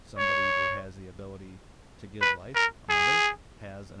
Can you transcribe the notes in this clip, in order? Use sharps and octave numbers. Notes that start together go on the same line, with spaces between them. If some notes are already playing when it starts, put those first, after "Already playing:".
C#5
B4
A#4
G#4